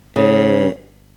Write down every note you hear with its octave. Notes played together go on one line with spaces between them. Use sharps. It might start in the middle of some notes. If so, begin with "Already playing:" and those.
C#3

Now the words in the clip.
Eh,